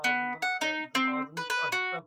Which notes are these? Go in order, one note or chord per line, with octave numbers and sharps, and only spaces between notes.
B3
F#5
D#4
C4
B4
B4
F#4